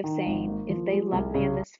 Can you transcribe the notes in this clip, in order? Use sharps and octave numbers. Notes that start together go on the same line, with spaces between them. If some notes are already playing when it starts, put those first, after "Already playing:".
D#3
G#1
A#3
F3
G#3
C2
C#3